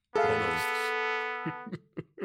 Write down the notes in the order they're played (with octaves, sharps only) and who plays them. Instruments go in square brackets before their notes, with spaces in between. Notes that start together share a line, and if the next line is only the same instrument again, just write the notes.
[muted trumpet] B3 [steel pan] G#4 F5 [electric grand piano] A4